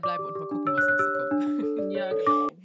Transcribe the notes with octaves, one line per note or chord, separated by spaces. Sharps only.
D5 D6
G4
G4
D4
C#5 E6
F#6
C#5
F#6
G4 E6
C#5
D4
D4
A4
D5
C#5
A4
D4 D6